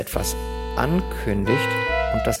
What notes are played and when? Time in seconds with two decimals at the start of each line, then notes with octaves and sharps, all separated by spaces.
0.13 A#1 B3 A4
0.97 A#1
1.47 A2 C4 A#4 B4
1.89 B1 E5 F5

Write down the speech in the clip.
etwas ankündigt und das